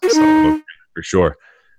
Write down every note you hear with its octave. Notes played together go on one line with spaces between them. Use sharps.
F#4
A#4
D#4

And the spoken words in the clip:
So for sure.